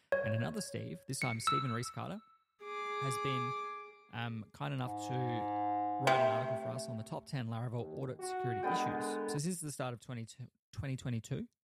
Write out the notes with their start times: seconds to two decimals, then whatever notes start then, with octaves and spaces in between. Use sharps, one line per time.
0.12 C#5
1.22 C#7
1.47 E6
2.63 G#4 D6
4.84 G#2
6.07 C3 A3
7.77 D#2
8.19 F#4
8.63 D3 G#3 B3 A#4 G5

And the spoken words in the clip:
And another Steve, this time Stephen Rees-Carter, has been um, kind enough to write an article for us on the top 10 Laravel audit security issues. So since the start of 20, 2022,